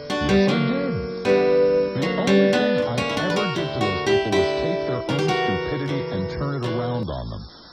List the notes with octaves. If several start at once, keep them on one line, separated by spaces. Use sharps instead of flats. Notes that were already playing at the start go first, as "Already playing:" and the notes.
Already playing: E2 D3
D4 F#4
G3 B3
E2 D3 F#3 A#3
E2 D3 G3 B3
D2 D3 F#3 A#3
G3 B3
B3 D4
D2 D3
A#3 C#4
E4
D4 F#4
B4
F#4 A#4
D2 D3 E4 G4
F#4 A#4
E4 G4
D2 D3 E4 G4
E2 C#3 E3 A#4
G4
F#4 A#4
E2 C#3 E3
E2 C#3 E3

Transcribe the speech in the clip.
Yes, I did. The only thing I ever did to those people was take their own stupidity and turn it around on them.